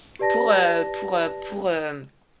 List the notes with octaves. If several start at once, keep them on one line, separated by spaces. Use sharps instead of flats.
G4 B4 D5 A5 A#6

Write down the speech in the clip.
pour, euh, pour, euh, pour, euh,